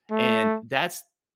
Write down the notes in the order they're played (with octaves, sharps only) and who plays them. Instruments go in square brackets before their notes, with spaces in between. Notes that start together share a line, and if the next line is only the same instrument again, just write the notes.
[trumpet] A3